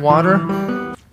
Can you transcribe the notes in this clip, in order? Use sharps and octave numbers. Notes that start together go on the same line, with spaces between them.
E3
E3
G3
B3